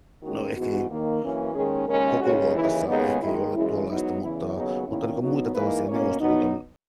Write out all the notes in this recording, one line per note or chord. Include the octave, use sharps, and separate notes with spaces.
D#2 D#3 G#3 C#4 F#4
G#2 E3 B3 F#4
D#2 D#3 A#3
F#2 E3 A#3 C#4
D#2 D#3 G#3 C#4 G#4
D#2 C#3 G#3 C#4 A#4
D#2 C#3 G#3 C#4 F#4
D#2 C#3 E3 E4
D#2 C#3 G#3 B3 D#4
D#2 D#3 G#3 E4
F#2 C#3 E3 G#3 E4
G#2 F#3 B3 D#4 E4
E2 C#3 E3 E4
D#2 C#3 F#3 B3 D#4
E2 D#3 A#3 C#4 E4
B2 F#3 B3 D#4 F#4
G#2 E3 A#3 D#4 B4
B2 A#3 C#4 C#5
B2 F#3 B3 D#4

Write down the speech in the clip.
no ehkä ei koko luokassa, ehkä ei ole tuollaista, mutta, mutta oliko muita tällaisia Neuvostoliiton